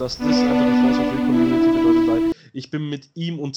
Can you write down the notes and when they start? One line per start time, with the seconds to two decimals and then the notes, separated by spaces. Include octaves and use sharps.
0.18 B3 D4
1.30 E4